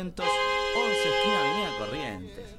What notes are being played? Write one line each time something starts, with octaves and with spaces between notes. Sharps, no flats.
G#4 C5 C6